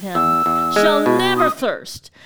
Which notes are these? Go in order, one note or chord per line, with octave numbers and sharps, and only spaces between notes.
E2 E6
E2
G#3
B2
D#6